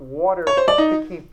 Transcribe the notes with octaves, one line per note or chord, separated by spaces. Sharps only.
C#5
C5
D5
D#4